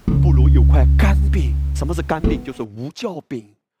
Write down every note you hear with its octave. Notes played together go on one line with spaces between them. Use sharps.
C#2
B3